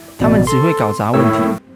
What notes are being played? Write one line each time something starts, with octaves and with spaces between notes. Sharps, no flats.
A1 B2 D5
A4 C6
A2 D#3 A3 E4 C#5 E6